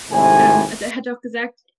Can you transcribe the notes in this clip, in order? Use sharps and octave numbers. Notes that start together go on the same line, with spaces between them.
G#1 A2 C3 G#5